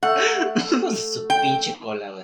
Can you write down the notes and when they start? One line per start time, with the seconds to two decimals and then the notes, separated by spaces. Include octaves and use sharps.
0.03 A3 F#5
1.30 G5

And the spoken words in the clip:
Hijos de su pinche cola, güey.